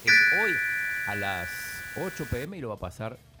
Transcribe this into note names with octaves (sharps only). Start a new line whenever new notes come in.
F#6 G#6 A6 B6 D7